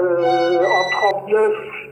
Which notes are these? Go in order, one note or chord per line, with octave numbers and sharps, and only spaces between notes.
F#5
B6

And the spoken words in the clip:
en 39,